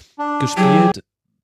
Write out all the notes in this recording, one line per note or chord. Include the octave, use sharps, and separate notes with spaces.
D4
F#3 E4 G4 G#4